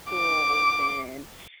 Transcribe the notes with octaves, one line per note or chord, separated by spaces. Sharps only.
D6